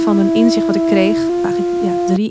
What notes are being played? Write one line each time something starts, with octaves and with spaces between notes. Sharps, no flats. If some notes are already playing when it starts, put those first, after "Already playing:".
Already playing: E4
F4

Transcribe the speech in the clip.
van een inzicht wat ik kreeg. Of eigenlijk ja, drie